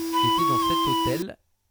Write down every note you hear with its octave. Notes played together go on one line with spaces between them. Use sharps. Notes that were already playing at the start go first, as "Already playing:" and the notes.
Already playing: E4
B5
C#6
C6
B5